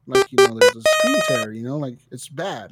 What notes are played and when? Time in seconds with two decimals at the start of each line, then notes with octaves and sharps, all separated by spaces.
0.15 G4
0.38 G4
0.61 B4
0.86 D#5